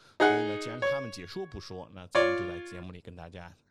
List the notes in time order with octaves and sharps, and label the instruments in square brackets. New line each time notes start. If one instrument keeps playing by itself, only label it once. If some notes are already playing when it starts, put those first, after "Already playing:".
[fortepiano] D#4 G#4 F#5
C#5
F4 C#5 D5